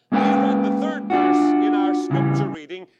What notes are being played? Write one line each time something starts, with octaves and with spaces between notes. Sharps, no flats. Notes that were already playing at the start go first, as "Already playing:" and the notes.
G#3 A#3 C#4 B4 F5 G5
D4 F4 F#4
C#3 E3 G3